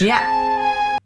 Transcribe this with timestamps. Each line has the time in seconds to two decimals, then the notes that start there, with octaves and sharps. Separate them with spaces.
0.12 C4 G#4 A5
0.60 G#5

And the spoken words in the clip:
Ja.